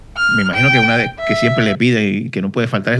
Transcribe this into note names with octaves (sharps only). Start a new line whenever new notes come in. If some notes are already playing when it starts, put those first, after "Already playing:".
F6
G5
E5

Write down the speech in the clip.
me imagino que una de, que siempre le pide y que no puede faltar es